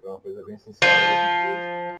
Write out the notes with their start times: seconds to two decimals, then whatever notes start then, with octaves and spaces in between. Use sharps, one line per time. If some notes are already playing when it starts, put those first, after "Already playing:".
0.82 F3